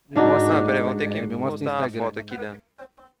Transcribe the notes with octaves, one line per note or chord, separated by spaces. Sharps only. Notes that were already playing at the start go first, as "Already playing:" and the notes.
G#2 D4 D#4 F#4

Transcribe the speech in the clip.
Me mostra Mano, aí o peraí, vamos ter que É, me mostrar uma foto aqui dela.